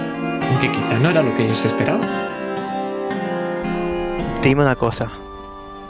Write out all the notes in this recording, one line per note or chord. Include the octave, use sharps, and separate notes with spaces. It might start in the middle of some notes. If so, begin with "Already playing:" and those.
Already playing: E3 A#3 C#4
F4
E3 A#3 C#4 G4
G#4
G#4
G4
F4
G3 A#3 C#4
G3 A#3 C#4
G3 C4 F4
E4
G3 C4
F3 G#3 C4
F3 G#3 C4 F4
E3 A#3 C#4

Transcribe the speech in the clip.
que quizá no era lo que ellos esperaban. Dime una cosa.